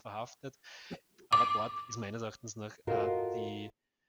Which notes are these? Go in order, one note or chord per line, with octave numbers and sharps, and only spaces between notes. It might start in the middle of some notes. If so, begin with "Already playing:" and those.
D6
F4 F#4 A4 A#4 D#5 F5